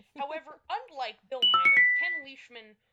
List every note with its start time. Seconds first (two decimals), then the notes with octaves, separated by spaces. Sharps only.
1.42 F#7
1.54 E6
1.65 C#7
1.77 B6